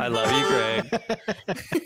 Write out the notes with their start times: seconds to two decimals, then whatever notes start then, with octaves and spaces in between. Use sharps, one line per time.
0.13 A4
0.23 G4
0.33 A4
0.43 G3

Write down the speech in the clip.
I love you, Greg.